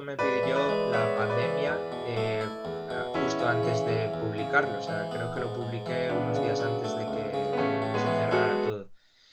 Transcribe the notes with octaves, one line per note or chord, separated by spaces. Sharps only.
G#2 B4 D5
E3
B4 D5
G#3
B3 C#5 E5
G#2
B4 D5
E3
E2
B2
A3
E4
E2
B2
E2 C#4 E4
C#3
E3
E2
E2
C#3
G#2
E3
B3
G#2
G#2
E3
C#2 B3 D4
C#3
F#3
A3
C#2
C#3
B3
A1 A3 C#4
A2
G#3 B3
E3
G#3 F#4 A4